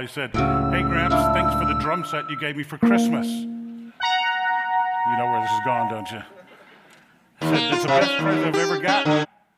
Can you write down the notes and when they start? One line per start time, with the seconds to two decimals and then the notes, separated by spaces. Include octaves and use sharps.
0.34 C#2 A2 C#3 F#4 G5 E6
1.10 D4 E4 F4
2.83 A#3
4.00 F#5 A#5
7.41 D#2
7.54 A#3
7.72 F4
7.88 C3
8.01 C#4
8.19 D#2
8.54 G4
8.88 C#4
9.05 D3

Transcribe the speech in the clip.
He said, Hey, Gramps, thanks for the drum set you gave me for Christmas. you know where this is going, don't you? He said, It's the best present I've ever gotten.